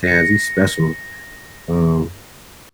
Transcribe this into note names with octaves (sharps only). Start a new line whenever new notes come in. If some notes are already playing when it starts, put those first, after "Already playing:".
A#6 C#7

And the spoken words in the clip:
hands, he's special. Um,